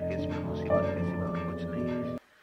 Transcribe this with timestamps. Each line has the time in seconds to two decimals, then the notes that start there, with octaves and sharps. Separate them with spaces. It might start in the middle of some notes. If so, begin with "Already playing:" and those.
Already playing: F1 D#5
0.17 D3
0.44 D2
0.70 F#1 D5
0.97 F2
1.23 E2
1.49 E2
1.76 B2
2.02 B2